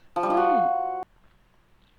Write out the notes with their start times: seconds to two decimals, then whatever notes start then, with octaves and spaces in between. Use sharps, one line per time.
0.16 F3
0.23 G3
0.30 F3
0.37 F#4